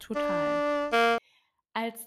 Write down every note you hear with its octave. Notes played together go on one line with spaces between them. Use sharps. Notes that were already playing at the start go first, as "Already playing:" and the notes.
D4
A#3